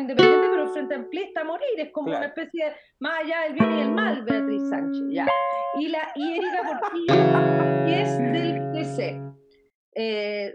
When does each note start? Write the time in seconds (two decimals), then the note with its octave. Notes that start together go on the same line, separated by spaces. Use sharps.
0.19 F#4 A4
3.60 A3 G4 A#4 B4 E5
4.30 C#4
5.27 C#5 F5 A#5 C6
7.08 C#3 E3 F#3